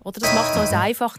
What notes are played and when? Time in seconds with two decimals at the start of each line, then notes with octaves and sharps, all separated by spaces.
0.23 D#3 E4 C#5 D#5 B5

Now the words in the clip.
Oder das macht es mhm. uns einfach